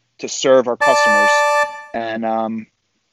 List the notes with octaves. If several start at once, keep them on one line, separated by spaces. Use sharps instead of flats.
D5 A5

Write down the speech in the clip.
to serve our customers and um,